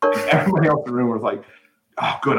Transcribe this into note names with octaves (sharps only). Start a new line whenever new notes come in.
D4 A#4 C#5 A5 C#6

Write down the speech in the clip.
And everybody else in the room was like, oh, good.